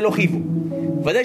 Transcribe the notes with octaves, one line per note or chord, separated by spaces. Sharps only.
E3
E3
E3
E4
C#4
D3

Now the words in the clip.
לא חייבו. ודאי